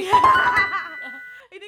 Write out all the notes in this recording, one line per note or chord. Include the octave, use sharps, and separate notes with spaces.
B5
C6
F#6
B5
B6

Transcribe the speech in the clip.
Iya. Ini